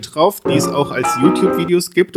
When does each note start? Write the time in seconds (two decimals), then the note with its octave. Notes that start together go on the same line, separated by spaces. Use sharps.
0.45 F3 C#4 G4 G#4
0.63 D6
1.03 G#5 E6 D7
1.22 F#3 B3 D#4 D#6
1.45 C4 G4 C5